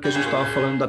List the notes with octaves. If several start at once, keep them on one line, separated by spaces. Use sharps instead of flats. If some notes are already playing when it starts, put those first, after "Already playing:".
G3
C#3
A#2
C#3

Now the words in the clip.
que a gente estava falando da